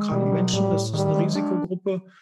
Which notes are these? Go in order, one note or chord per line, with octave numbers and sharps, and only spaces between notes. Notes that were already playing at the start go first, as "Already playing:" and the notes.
Already playing: G#3
B2 G3
F#3
A2 G3
A2
D#3 G3
G#3
D4